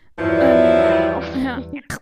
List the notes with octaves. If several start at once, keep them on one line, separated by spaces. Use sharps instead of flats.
E2 G2 F3 F#3 E4 D5